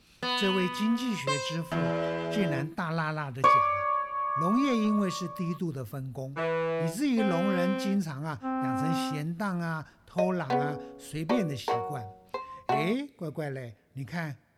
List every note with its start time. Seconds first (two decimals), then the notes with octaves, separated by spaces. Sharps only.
0.23 B3
1.27 C5
1.72 E2
3.44 C#5 D5
6.37 E3
7.18 C4
8.43 C4
10.18 D#5
10.50 C#3 B3
11.29 F#4 B4 D5
11.68 F#3 F#4 A#4
12.34 C5
12.69 A3 F#4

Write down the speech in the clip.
这位经济学之父，竟然大辣辣地讲啊。农业因为是低度的分工，以至于农人经常啊养成闲荡啊、偷懒啊、随便的习惯。哎，乖乖嘞，你看